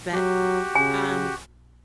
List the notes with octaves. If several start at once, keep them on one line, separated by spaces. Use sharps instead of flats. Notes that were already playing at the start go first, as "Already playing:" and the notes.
F#3 F#4 G4
C#3 G#5